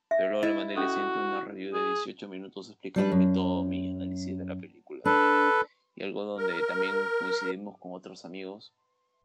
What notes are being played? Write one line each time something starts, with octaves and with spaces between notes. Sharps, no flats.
E5
E4 D#5
C#4 F#4 A4
G#4
G3 D4 B4
F#2
D4 A4 B4
A#4